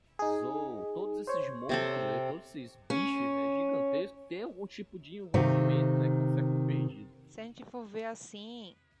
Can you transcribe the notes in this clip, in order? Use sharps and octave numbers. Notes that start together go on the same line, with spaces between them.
D#4 G#4
C5 C#5
C3 C4 A4
C#4
C3 D#3 A3 F5